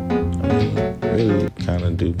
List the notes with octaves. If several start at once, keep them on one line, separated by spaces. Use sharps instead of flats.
G#3 B3
C#4
G#3 B3
F#3 A3
F#3 A3
C#3 F3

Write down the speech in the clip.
I mean, really kind of do.